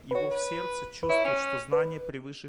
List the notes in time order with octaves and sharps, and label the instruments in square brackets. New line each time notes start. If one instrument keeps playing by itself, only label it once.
[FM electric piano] B4
[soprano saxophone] F#4 [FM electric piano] C#5
[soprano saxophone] B4
[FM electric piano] B4
[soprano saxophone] E4 [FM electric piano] C#5
[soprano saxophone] C#4
[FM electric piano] B4